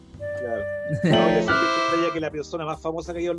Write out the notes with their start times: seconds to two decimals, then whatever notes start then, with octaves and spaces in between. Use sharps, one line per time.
0.20 D5
1.10 F3 A3 D#4 C#5 D5 E5 G5 F#7
1.48 E4 C5 D6 F6 F#6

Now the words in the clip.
Claro. No, yo siempre he hecho la talla que la persona más famosa que ido al